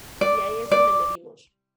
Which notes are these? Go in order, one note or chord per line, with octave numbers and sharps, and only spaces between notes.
D5
D5